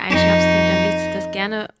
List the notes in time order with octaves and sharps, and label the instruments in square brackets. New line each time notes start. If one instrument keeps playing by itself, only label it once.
[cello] F2 D#4